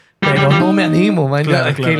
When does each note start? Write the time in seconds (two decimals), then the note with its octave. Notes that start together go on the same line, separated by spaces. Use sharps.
0.23 G3
0.36 G3
0.51 G3 F4
0.60 D#4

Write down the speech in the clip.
pero no me animo, man. Claro, es que claro.